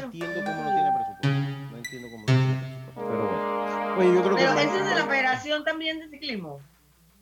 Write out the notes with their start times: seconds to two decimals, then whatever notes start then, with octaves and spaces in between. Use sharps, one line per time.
0.21 D5
0.46 G5
1.23 C#3
1.84 B6
2.28 C3
2.98 G#3 A#3 D4 A#4